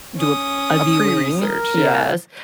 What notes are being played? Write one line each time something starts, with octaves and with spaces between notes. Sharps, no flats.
C#4 D#6
A#4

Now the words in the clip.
do a, a, A viewing. pre-research, yeah. Yes.